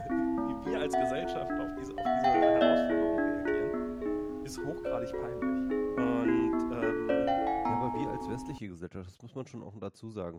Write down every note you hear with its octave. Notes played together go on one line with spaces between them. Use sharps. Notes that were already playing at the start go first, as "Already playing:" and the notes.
Already playing: F5
C4 E4
A3
C#4 F#4 A4
C4 E5 F#5
F4 A4
D4
G4
F5
B3 E5 F#5
F5 G5
E4 G#4
D#5 F5
B3 D5 E5
E4 G#4
D4
F4 G#4
B3
D#4 G#4
C4
F4 G#4
C#4 C5 D5
F#4 A4
C4
D#4 G#4
C4
E4 G4
B3
D4 F4 A4
C#4 C5 D5
F5 G5
E4 A4
F#5 G#5
B3 G#5 A#5
D#4 F#4 A4
C4